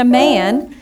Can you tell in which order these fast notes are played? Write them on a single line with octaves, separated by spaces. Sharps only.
D5 F#5 F4 D#5 G5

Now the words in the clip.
a man